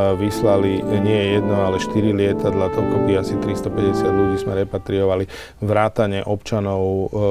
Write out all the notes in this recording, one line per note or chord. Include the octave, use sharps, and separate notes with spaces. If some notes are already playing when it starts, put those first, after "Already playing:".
Already playing: A4
A2 F3 C4 E4
A2 G3 D4
G2 F3 B3 D4 B4
E2 B2 A3
E2 D3 A3 A4
B2 G3 D4
G2 D3 F3 A3 C4
A2 E3 G3 G4